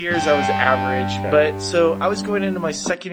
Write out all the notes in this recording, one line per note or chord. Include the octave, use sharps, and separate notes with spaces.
G2 G5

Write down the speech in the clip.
years I was average. Okay. But so I was going into my second